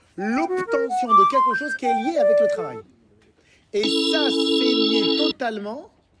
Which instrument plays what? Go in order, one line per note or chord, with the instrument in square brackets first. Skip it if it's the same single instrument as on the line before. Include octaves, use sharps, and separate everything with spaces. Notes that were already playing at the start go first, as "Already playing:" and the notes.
[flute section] G5
F#4
A#4
F#5
D6
C6
G6
G5
D5
A4
[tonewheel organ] C#4 E4 A4